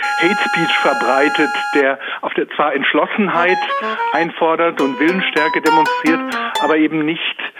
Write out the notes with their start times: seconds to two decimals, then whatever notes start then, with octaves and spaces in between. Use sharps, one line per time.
0.02 G#5 F6
3.35 B3
3.48 G#5
3.69 C#5
3.82 A3
3.98 A#4
4.14 G#5
4.79 B4
5.08 C4
5.37 B5
5.66 A#4
5.86 B4
6.06 C4
6.32 A#3
6.55 A5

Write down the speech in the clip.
Hate Speech verbreitet, der auf der zwar Entschlossenheit einfordert und Willensstärke demonstriert, aber eben nicht